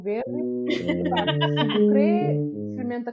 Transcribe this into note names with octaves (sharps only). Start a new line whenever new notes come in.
B2
F2
D3
G#3
D3
G#2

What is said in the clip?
Verde. Epá, se você quer, experimenta